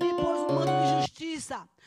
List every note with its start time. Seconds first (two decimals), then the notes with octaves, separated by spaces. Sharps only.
0.01 F4
0.18 D4
0.49 C#3
0.67 F#5
0.88 G#5